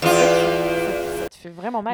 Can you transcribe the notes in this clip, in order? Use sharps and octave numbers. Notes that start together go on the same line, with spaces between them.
E2 F4